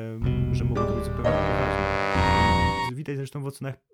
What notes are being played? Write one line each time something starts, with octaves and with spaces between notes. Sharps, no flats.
F1 C2 B2
D1 G3 G#3 D6
G2 D#3 C#5 D#5
D#1 F2 A#5 C#6